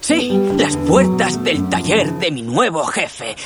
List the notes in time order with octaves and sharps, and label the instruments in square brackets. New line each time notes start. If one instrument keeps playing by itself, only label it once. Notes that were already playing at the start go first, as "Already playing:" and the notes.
[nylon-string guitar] B3
G3
D3
E2
F#3
B2
A3
F#2
F3
C#3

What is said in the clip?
Sí, las puertas del taller de mi nuevo jefe.